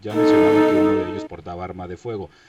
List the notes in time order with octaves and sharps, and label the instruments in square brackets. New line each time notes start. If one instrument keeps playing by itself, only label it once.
[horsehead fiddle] D#4 A4